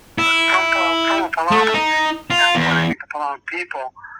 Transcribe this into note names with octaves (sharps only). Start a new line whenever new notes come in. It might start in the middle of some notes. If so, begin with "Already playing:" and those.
E4
A3
D#4
F4
E2